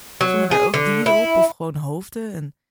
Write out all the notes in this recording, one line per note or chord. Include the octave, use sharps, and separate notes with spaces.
F#3
G#4
D3
E4